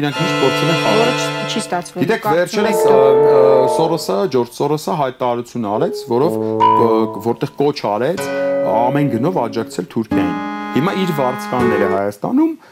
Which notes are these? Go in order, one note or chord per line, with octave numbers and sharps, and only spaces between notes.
D3 B4 C5 E5 A5 F6
A#2 A4 D#5
G#4
A2
A#5 B5
C#3 F#3 B4
G#3 D4
F#4 A4